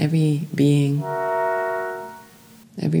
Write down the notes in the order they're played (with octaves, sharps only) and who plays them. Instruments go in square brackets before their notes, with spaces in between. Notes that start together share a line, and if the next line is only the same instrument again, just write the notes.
[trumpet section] F#4 A#4 E5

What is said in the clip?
every being, every